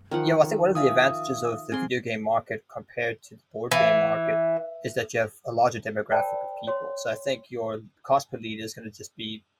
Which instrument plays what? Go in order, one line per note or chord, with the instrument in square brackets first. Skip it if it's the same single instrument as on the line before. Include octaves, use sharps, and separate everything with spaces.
[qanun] D#3 F3 F#5
[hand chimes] E5 F5 D#6 [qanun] G#5
[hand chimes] C4 [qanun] G#4 C6
[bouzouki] E3
[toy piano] A#4 C5 D5 G5 A5 B5
C#5 C6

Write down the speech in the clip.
Yeah, well, I think one of the advantages of the video game market compared to the board game market is that you have a larger demographic of people. So I think your cost per lead is going to just be